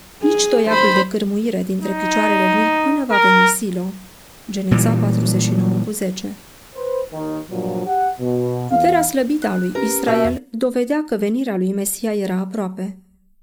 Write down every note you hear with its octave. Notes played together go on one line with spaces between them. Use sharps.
G#4
C5 B5
D#4
A#4
A#2 E3 G3
B4 C5
D#2 D#3
G2 A#2 F3 F#3
G4 F#5
B2
E2 F5
F#6
C#4 G4 A#4 B4
B2 A3 E5
E2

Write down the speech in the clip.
nici toiagul de cârmuire dintre picioarele lui până va veni Silo. Geneza 49 cu 10 Puterea slăbită a lui Israel dovedea că venirea lui Mesia era aproape.